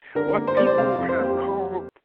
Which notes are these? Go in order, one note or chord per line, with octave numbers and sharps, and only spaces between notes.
D3 A#4
A#3
C5
G3 D5
C5
C3 F5
F2
C5
A#3 G4